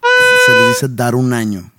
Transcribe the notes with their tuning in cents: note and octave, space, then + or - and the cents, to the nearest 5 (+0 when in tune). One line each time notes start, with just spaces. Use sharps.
B4 +20